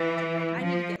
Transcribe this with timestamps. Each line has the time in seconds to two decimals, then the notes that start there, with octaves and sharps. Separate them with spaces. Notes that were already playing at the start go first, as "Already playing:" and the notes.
Already playing: E3
0.62 F3